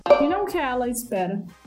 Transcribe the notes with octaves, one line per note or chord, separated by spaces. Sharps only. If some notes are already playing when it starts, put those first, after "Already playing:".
F3 D5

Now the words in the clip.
e não o que ela espera.